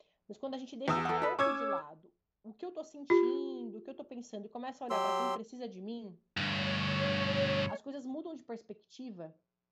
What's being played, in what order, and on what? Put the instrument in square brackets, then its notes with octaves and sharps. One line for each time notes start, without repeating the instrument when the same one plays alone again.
[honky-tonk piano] E2 D#6 E6
[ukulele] A4 F#5
A4 B4
[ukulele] C#4 C#5 [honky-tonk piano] D6 E6 G#6
[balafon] F4 G4
[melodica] F#3 G4 C6 E6
[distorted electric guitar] D2 G2 [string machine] C#5